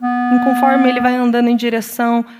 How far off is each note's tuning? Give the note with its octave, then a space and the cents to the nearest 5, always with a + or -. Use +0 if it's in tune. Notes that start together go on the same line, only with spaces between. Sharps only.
B3 -10